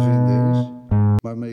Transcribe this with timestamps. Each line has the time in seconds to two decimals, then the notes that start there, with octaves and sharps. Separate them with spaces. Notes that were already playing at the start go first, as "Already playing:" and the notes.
Already playing: B2
0.91 G#2